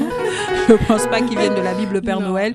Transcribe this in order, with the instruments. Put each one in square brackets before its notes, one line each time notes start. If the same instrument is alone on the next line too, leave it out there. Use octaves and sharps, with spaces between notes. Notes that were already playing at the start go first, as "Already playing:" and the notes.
Already playing: [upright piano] D#3 A#3
B4
F#4 A#4
G#4
F#4
G#4
B2 A#3 G#4 B4
B4 D#5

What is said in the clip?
Je pense pas qu'il vienne de la Bible, le Père non, Noël.